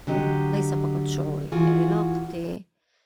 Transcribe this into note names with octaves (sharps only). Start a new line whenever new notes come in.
D3 F#3 G4 D#5
E3 F4 F#4 G#4